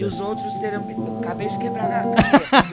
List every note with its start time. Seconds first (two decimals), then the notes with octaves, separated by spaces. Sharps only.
0.11 A2 G5
0.33 A2 G5
0.55 G3
0.75 A2
0.97 A2
1.18 A#3
1.39 G3
1.61 A#3
1.82 G3 F5
2.04 A#3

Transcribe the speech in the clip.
E os outros terão. Eu acabei de quebrar a caneta.